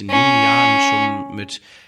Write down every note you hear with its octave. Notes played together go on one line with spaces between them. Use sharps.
C#4